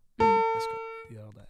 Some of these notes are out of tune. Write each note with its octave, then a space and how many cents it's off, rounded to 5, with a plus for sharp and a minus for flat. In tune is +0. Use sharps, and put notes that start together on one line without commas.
A4 +40